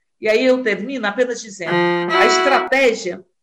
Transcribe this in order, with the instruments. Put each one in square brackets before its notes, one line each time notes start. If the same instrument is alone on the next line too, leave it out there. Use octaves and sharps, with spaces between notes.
[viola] F3
E4 F#4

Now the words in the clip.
E aí eu termino apenas dizendo: a estratégia